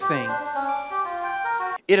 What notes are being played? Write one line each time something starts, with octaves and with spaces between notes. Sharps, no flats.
G4
C5
D4
D4
C#4
D6
G4
F4
G5
A#4
F#4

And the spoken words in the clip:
thing. It